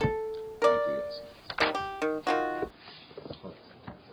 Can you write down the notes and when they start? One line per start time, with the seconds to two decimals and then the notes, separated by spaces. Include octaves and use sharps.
0.01 A4
0.62 A#4 D5
1.60 D#3 G3
1.75 G4
2.02 D#3
2.27 D#3 F4 F#4